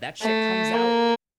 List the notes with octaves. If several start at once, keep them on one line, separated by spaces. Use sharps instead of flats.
A3
A#3